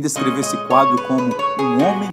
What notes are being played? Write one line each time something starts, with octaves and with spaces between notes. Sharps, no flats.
A#2 G#3 C#4 D#5
D#5
C#5
B4
B4
B4
C#5
G#4
A#2 G#3 B3 F#4